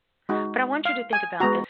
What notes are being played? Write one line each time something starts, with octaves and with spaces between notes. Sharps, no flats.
G#3 D#4 F#4
F5
G#5
G#3 B3 F#4 A#5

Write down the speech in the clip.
But I want you to think about this.